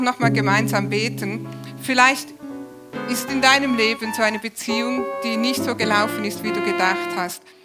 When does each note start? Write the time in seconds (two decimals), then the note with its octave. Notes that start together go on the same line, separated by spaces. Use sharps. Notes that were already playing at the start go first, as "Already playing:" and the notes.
0.22 C3 G#3 C#4
2.93 D3 G#3 B3 C5
3.28 D2 G4 G#5
3.64 C#4 C#6
4.03 G#2 A5 A#5
4.69 G#4 C#5 A5
4.96 C#4 G4
5.57 G#2 F#3 E4
5.80 A2 F3 D4
6.46 F4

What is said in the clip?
noch mal gemeinsam beten. Vielleicht ist in deinem Leben so eine Beziehung, die nicht so gelaufen ist, wie du gedacht hast.